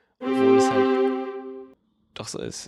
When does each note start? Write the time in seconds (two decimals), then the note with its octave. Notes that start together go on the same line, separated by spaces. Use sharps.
0.23 C4 G4